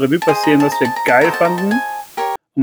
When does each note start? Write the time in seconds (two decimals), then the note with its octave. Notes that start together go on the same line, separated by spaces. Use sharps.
0.22 A5
0.28 G#4 C5 D#5 G#5
0.43 A#5
0.60 A5
0.72 A#5
0.85 A5
0.96 A#5
1.08 A5
1.21 F#4 A4 C5 D#5 A#5
1.34 A5
1.45 A#5
1.58 A5
1.71 G#5
2.17 G4 A#4 C#5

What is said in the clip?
Revue passieren, was wir geil fanden und